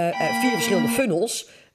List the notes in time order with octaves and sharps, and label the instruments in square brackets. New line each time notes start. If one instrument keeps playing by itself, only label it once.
[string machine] A#3 [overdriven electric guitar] G5 [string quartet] B5